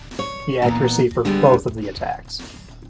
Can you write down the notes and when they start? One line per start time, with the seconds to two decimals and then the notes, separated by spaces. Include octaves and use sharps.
0.19 C#5
0.62 A#2 E3 A#3 B3
1.25 D3 G3 G#3 B3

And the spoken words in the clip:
be accuracy for both of the attacks.